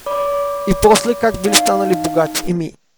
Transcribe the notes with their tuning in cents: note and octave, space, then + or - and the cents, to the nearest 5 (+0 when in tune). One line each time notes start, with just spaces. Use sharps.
C#5 +45 B5 -10 D6 +0
D#4 +0 F5 +0